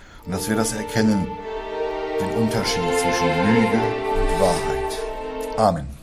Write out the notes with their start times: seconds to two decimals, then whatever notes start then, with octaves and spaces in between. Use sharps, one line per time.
0.22 D4 A4 A#4
1.39 A3 D#4 G4 A4
1.69 A#4
2.55 C4 F4 A4
3.14 C5
3.43 A#4
3.72 A3 D4 G4 A4
4.88 A3 C4 D#4 A4 A#4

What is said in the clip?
und dass wir das erkennen, den Unterschied zwischen Lüge und Wahrheit. Amen.